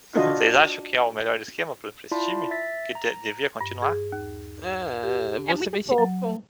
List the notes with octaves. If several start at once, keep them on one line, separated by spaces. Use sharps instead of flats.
D4 F4 F#4 D#5
E4 F4 D5 A5 B5 C6
E5 A6 B6
A#5
G2
G#4
D#2
G4
F#3